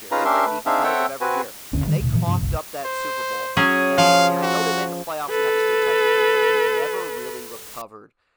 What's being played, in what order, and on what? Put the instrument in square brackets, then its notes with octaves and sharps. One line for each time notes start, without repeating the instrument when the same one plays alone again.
[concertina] C#4 D#4 F4 G#4 B4 A#5
C#4 D4 G4 A#4 E5 C6
A3 B4
C4 D4 D#4 G#4 E5 F5
C4 A4 C#5 E5 F#5 G5
C4 F#4 B4 G#5
[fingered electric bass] F#1 D2 C#4
D3 D#3 G3
D2 B2
A#2 E3 F#3
G2 C3 F3
F#1 C2
[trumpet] C5
[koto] F#3 C#4 G#4
[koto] F3 [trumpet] F5
[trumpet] F#4
[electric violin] A4 B4